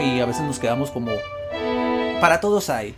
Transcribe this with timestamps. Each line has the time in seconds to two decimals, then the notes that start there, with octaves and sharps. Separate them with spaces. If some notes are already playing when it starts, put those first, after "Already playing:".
Already playing: B3 E4 G4
0.31 A5
0.60 D5
1.06 D5
1.51 B3 E4 A4 E5
1.96 E5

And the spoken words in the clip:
Y a veces nos quedamos como, para todos hay.